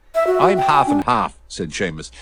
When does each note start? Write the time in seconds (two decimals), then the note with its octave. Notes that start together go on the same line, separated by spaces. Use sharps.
0.15 E5
0.27 F#4
0.41 F#4
0.57 G5
0.73 G#5
0.87 D4